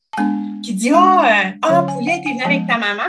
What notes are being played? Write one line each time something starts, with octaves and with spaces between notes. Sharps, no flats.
A5
G#3 B3 D4 G#5
G#3 D4 F5
D3 F#3 C#4 C#5
G#5
F#5
G#5
F3 G#3 B3 A5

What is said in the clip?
qui dit Ah, oh, oh, Poulet, t'es venu avec ta maman?